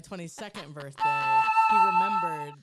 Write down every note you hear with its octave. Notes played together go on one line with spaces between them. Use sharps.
A5 E6